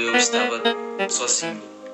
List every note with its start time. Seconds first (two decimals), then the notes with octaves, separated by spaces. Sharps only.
0.13 B3
0.33 A#3
0.39 B3
0.65 A#3
0.99 G3
1.42 E3